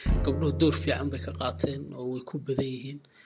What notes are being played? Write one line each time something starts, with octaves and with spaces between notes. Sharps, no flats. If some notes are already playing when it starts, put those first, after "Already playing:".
F2 D#3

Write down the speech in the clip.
gabdhuhu door fiican bay ka qaateen oo way ku badan yihiin.